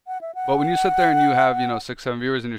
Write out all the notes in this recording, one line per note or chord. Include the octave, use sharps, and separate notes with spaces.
F#5
E5
F#5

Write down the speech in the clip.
but when you sit there and you have you know six, seven viewers in your